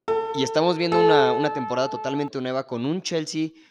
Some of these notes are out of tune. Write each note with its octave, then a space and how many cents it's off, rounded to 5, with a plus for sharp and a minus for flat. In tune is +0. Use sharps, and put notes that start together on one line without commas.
A4 +30
A4 -25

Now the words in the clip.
Y estamos viendo una, una temporada totalmente nueva con un Chelsea,